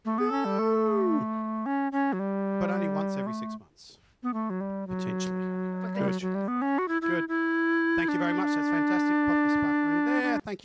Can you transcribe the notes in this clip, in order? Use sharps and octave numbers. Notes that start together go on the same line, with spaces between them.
A3
B3
C#4
G3
A3
C#4
C#4
F#3
G3
A3
B3
A3
F#3
G3
F#3
G3
F#3
F#3
G3
B3
C#4
F#4
E4
E4
E4
D4
D4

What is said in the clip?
No. but only once every six months, potentially. Potentially. Good. Good. Thank you very much. That's fantastic. Pop your sparkler in there. Thank